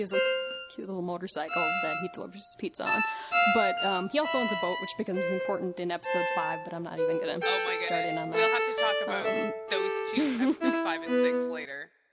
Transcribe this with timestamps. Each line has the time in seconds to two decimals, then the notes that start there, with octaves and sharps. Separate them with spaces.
0.13 C5 F6
1.50 F5 E6
2.86 A5 E6
3.32 F5 E6
3.78 F6
4.23 E5 B5
5.14 C5
6.05 C5 A5
6.97 B4
7.42 A4 G5
7.88 F5
8.34 A4
8.78 D5
9.24 A4 E5
9.69 G4 A4
10.62 E4
11.06 B3 B4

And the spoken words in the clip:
has a cute little motorcycle that he delivers his pizza on. But um, he also owns a boat, which becomes important in episode five. But I'm not even gonna Oh my goodness. start in on that. We'll have to talk about Um, those two episodes five and six later.